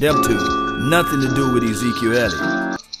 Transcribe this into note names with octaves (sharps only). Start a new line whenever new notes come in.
A2 F3 G#3 C#4 F#4 D6
F#6
F#6
G#6
F2 C#3 E3
G6
G#6
D#3 F#3 A#3 C#4 E4